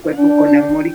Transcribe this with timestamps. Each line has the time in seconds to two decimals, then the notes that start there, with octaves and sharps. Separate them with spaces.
0.17 D4